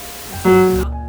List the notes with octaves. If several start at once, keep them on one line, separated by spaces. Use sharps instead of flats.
F#3